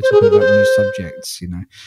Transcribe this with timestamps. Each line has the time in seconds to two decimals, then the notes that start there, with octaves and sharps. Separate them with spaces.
0.02 C5
0.12 G#4
0.21 A#4
0.30 G#4
0.39 C5